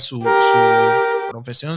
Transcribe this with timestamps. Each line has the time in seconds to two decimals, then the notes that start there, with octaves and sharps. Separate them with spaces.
0.25 G4 A#4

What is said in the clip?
su, su profesión,